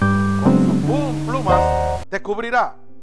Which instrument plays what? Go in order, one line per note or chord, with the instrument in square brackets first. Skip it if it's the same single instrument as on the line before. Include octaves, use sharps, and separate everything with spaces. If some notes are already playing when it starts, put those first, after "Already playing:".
[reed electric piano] G2 G3 D6 G6
C#3 F#3 G#3 B3 C4 D4
D3 D#4
D#2 C5 D5 D#5 F#5 A#5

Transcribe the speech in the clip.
con sus plumas te cubrirá